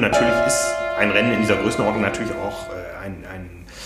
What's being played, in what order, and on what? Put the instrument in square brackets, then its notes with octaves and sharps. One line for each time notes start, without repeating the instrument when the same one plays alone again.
[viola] F4 [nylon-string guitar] C#5 D5 G#5 [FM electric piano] E5 F6